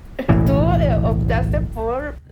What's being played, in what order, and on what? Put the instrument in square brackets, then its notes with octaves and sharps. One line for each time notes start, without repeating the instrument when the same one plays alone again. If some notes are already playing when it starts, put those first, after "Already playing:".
[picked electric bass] F#1 B1 A2 E3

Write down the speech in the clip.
tú eh, optaste por